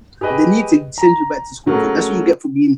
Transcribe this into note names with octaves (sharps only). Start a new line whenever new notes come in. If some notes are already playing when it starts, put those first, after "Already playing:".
G4 G#4 B4 D#5
A#5
C#3 F#3 A3 A#4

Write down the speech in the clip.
They need to send you back to school for that's what you get for being